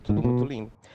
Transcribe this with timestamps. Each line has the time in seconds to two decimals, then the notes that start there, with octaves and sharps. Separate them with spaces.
0.09 G#2
0.17 D#3
0.24 B2